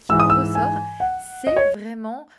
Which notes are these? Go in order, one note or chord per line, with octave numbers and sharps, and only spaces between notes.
G#2 E3 E6
D#6
E6
G#5
F#5
D#5
C#5